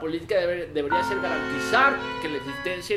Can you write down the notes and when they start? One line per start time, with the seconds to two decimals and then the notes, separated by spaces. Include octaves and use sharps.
0.90 A3 C4 A#5 F6 F#6
1.23 F#4
1.98 B4
2.45 C#4 B5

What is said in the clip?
política debe- debería ser garantizar que la existencia